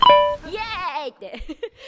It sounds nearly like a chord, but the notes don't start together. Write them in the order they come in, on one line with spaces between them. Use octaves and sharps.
C6 B5 D5